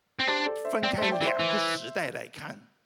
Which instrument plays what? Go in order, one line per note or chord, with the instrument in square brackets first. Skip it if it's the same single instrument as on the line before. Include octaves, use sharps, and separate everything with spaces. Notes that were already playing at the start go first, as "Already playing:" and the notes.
[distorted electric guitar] C4
[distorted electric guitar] D4 [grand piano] G4 C5
[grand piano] A4 D5
C5 E5
[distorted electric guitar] C4 [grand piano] D5 G5
[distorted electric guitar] A3 [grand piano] C5 E5
[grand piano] D5 G5
[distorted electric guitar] E3
[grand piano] C5 E5
[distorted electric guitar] E3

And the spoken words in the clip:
分开两个时代来看。